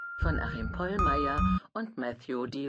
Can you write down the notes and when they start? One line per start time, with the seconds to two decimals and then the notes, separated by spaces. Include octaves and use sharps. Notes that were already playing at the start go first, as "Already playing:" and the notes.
Already playing: F6
0.22 D#3
0.61 F3
0.99 D#3 D#6
1.38 F#3 D#6